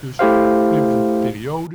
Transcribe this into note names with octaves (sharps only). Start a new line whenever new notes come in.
A3 E4 G4 C5 F5